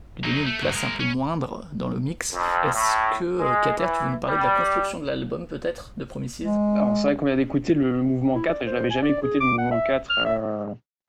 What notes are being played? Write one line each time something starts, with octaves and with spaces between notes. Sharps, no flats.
F#3 D#4
A3
G2 F#3
G#3 A#4
C#4
F2
A2
G#3
E3
G3
G#3
E4
D5
C5
G#5
D5
G#4
D6
F#5
E5
F6
E5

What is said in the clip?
lui donner une place un peu moindre dans le mix. Est-ce que, Kater, tu veux nous parler de la construction de l'album peut-être, de Promises? Alors c'est vrai qu'on vient d'écouter le mouvement 4, et je l'avais jamais écouté le mouvement 4 euh,